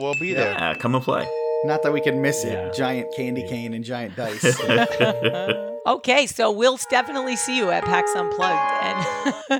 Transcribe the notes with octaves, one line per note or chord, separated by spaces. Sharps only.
E7
A#4 D#5 A5
A4 A#4 D5
A#4 B4 G#5
G#4
G#3 D4 C#5 G#5 C6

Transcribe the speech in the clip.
We'll be there. yeah, come and play. Not that we can miss it. Giant candy cane and giant dice. Okay, so we'll definitely see you at PAX Unplugged. And